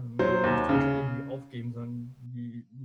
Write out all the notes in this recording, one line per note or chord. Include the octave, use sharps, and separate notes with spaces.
F#3 C5
D#2
C#3